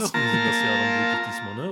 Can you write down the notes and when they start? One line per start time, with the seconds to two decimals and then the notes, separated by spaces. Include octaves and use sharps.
0.14 A#3 F4 A5 A#5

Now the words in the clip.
Masken sind das ja dann wirklich diesmal, ne?